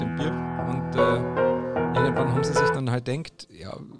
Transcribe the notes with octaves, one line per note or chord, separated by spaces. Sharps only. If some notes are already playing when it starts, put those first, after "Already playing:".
Already playing: E2
B2
E2
B2 B4 C#5
B2 A#4 C5
E2 A#4
A4 B4
E2 A#4
A4
A4 B4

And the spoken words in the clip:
dem Bier und äh, irgendwann haben sie sich dann halt denkt, ja,